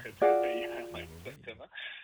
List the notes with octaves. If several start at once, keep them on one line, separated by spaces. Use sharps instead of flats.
F4 F#4 G#4 D5